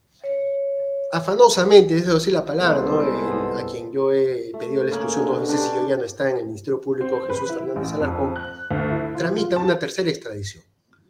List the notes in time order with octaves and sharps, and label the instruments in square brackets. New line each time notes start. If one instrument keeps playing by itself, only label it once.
[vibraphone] C#5
[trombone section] C2 G#3 B3 G#4 A4 C5
[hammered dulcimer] A3
C#3 A#3 C#4
B2 D3
C#4 D4 G4 C5
[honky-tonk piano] C4
B4
E4
A1
F2
F#6
D2
E4
F4
F4
A5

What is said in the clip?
afanosamente, es decir la palabra, ¿no? a quien yo he pedido la exclusión dos veces y yo ya no está en el Ministerio Público, Jesús Fernández Alarcón, tramita una tercera extradición.